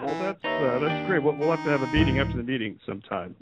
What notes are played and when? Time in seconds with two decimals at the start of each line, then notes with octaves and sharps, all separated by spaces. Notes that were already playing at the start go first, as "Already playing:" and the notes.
0.07 E3
0.44 D#2 D#4 B4 C#5 E5
0.86 D#3 D4 D5 G5
1.41 D#4
1.96 C2 G#2 E3